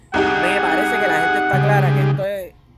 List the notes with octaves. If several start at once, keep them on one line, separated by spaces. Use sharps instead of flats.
C2 D#4 G4 G#4 F#5
C#3 G3 G#3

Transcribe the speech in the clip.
me parece que la gente está clara que esto es